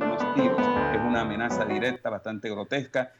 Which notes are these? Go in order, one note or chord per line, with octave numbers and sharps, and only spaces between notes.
A3 D4
B3
D3 C4
B3
D2
D2
F#3 B3
F#4